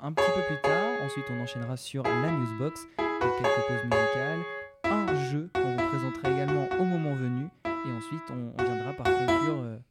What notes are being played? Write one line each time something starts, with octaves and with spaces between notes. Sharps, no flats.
G#4 C#5
G#4 C#5
E4 G#4
E4
E4 G#4
F#4 B4
G#4 C#5
G#4 C#5
E4
F#4
F#4
E4
F#4
F#4
F#4
E4
F#4
F#4
E4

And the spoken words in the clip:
un petit peu plus tard. Ensuite, on enchaînera sur la Newsbox, quelques pauses musicales, un jeu qu'on vous présentera également au moment venu. Et ensuite, on, on viendra par conclure euh,